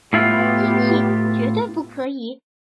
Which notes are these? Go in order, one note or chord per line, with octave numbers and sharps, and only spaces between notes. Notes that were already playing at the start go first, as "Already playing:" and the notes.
A2 B3 E4 F4 G4